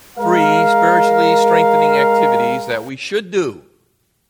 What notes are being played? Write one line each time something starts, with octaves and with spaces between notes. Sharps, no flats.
G#3 A#4 F5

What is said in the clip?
three spiritually strengthening activities that we should do